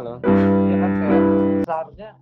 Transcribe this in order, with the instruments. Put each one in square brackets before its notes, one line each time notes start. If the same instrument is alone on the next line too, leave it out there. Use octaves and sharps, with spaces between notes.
[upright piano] G2 G3 E4 B4
G2 G3 E4 B4